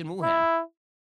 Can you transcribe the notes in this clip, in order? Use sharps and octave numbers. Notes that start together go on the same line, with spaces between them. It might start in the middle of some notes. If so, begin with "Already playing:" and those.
E4